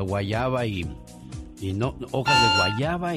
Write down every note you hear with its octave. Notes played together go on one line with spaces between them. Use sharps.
A5 F6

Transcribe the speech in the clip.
guayaba y, y no, hojas de guayaba